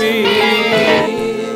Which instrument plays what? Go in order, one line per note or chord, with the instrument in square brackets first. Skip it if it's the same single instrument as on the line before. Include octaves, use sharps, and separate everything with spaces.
[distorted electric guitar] A#4 B5
[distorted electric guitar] F5 A#5 [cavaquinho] G#5 B5
[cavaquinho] D#5
[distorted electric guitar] D#2 B4 [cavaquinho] E5
[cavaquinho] D#4 A4 B5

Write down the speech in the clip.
mí.